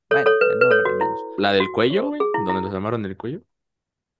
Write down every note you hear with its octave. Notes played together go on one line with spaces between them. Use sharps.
A4 C#5
A4 C#5
B4
B4
A4 C#5
F#4
E4
F#4
G#4
E4
E4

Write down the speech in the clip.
Bueno, el nombre al menos. ¿La del cuello, güey? ¿Donde los llamaron el cuello?